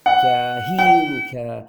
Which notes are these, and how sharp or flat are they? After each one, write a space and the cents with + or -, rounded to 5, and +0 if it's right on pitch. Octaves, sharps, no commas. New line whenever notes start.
F#5 +0
F#5 +40